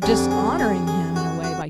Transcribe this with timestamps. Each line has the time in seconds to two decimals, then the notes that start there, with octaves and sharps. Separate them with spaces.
0.02 F2 D3 G3 G#4
0.31 G#4
0.59 G#4
0.87 G#4
1.16 F#4
1.44 F#4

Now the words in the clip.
dishonoring him in a way by